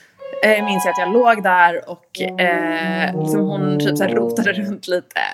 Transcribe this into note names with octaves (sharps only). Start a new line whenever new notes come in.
C5 C#5
F#5 G#5 B5
F#3
D#4
F#3
D#3
D3
A#2
A2